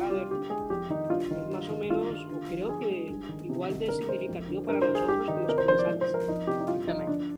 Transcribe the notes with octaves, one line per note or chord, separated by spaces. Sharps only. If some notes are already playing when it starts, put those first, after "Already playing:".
Already playing: C3 F4
G3 G4
D3 G4
G#3 G#4
F2 G4
D#3 D#4
G2 F4
D#3
G2
D#3
G2 F4
D#3
D3
F3
D3 G#4
G#3
G2
D#3
C3
D#3
D3 A#4
G#3 C5
F2
D3
G2 A#4
C5
D3
G#4
G2 G4
D#3 D#4
C3 A#4
C5
F3 C5
D5
G#2
C5
F3
A#4
F2 D#4
C3 G4
D#4
G2 F4
F3 D#4
D3 D4